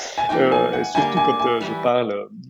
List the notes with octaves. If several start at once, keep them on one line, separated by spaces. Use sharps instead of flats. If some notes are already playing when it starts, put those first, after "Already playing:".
G#5
F3 A#3 D#4 G5
G#5
F#5
D3 G3 A#3 D4 G4 G#5
G#5
G#5
E3 G3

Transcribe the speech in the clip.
euh, et surtout quand euh, je parle